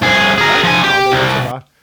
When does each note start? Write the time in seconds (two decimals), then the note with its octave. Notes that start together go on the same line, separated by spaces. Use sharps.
0.02 C2 G#4
0.38 G#4 A#4
0.64 F3 G#5
0.84 G4
1.12 C2